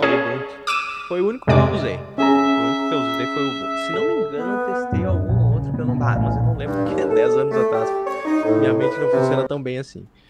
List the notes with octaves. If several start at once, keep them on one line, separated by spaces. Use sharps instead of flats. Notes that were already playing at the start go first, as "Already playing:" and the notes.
C#4 G#4 C#5 A5
D6 E6 D#7 E7
F2 C3 G#3 D5 D6
C#4 G#4 E5 A#5
A4
B3
F#2
F#2
A#1
C#3
B3
B2
A#2
A1
A#1
G2
D#2
A4
A3
G4
C#5
D#4
A2
B4
C3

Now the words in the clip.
usei o Ubuntu. Foi o único que eu usei. O único que eu usei foi o Ubuntu. Se não me engano, eu testei algum outro que eu não... Ah, mas eu não lembro porque é 10 anos atrás. Minha mente não funciona tão bem assim.